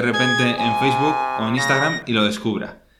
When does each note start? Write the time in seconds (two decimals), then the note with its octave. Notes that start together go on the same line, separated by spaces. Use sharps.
0.13 G#4 G#6
0.58 C3 G#5
1.57 C#3 A#6